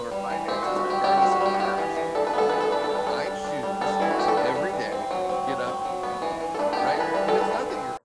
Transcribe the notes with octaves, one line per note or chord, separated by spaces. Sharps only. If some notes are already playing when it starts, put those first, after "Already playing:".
Already playing: B4
G3
E3
C4 G4
G3 F#4
F#4
C4 G4
G3 G4
C4 F#4
F#4
G3
G4
F#4
B3 G4
E3
E3
D4 A4
B4
B3 A4
E3 B4
A4
D4 B4
A4
G3
B4
D4 A4
G3
D4
G3
G3 A4
E3 E4
F#4
E3 G4
A4
D4 B4
G3
E3
C4
F#3
C4
F#3
C4
F#3
B3
E3
E3
A4
D4 B4
B3 G4
A4
E3 B4
G3 B4
E3 A4
B4
E3
C4